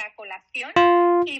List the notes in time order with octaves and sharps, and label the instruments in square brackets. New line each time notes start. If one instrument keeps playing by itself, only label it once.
[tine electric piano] F4